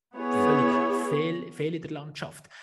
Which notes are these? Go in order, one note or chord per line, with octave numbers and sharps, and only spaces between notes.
B3 E4 G#4 C#5